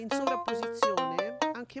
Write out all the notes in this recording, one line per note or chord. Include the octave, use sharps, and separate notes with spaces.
C#4
F4
A#3
A#3
C#5
C4
D5
D#4